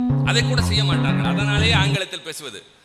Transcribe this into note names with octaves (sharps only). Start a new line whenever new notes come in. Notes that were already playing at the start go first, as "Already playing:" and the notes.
Already playing: B3
C#3
C#3
C#3
F2
C#3
C#3 B3
C#3 F#3
C#3 F3
C#3
F2 D#3
C#3